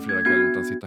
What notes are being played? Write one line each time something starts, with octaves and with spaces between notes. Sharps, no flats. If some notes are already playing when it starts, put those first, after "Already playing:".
Already playing: A3 C#4 A4
G#6
B3 D4 F#4 G#6